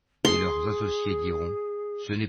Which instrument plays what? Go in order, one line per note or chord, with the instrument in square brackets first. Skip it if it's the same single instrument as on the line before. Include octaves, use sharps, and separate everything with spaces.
[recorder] G#4 [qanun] C6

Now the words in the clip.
et leurs associés diront, Ce n'est